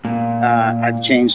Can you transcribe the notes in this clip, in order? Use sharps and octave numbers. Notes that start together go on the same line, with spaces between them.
A#2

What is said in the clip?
uh, I've changed